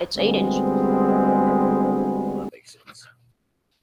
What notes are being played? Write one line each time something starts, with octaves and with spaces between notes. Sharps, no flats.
D2 G3 G#3 B3 C4